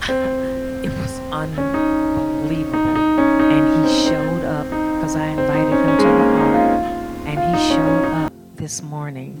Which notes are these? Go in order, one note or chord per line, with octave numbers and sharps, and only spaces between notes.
C4
C#4
D#4
D#4
D#4
C#4
D#4
C4
C4
D#4
C4
D#4
C#4
C#4
G#3
A#3
A#3
D#4
F4
F4
D#4
C#4
C#4
D#4